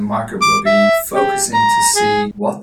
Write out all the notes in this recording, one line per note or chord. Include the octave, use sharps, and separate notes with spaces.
D6
E5
G4
A#5
G#4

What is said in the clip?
market will be focusing to see what